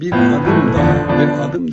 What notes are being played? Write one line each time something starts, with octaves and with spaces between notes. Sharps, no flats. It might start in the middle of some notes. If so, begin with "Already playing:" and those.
A2 F3 B3
G#2 E3 A3
E2 D3 F3
D3 F3 B3 D4